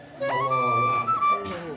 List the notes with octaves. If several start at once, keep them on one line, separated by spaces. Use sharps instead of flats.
C#5
B5
C#6
D6
E6
C#6
D6